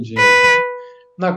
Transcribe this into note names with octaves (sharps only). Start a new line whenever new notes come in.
B4